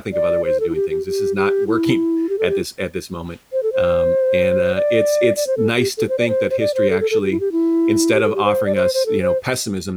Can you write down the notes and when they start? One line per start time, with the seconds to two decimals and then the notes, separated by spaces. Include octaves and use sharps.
0.13 D5
0.45 C5
0.60 A4
0.69 E4
0.75 G4
0.90 G4
1.06 G4
1.37 G4
1.67 E4
2.29 G4
2.39 A4
2.49 G4
3.53 C5
3.63 A4
3.73 C5
4.75 D5
5.36 D5
5.47 C5
5.57 A4
5.77 G4
5.97 A4
6.09 C5
6.19 D5
6.29 C5
6.50 C5
6.60 D5
6.74 C5
6.90 A4
7.01 A4
7.11 A4
7.21 G4
7.31 E4
7.40 G4
7.52 E4
8.14 G4
8.24 A4
8.34 G4
8.44 C5
8.65 D5
8.75 C5
8.94 C5
9.06 A4
9.21 C5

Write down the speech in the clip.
think of other ways of doing things. This is not working at this at this moment, um, and uh, it's it's nice to think that history actually instead of offering us you know pessimism